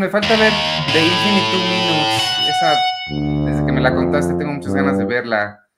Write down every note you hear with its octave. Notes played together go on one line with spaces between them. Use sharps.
D#2
A2
F#5
D2
F2
G2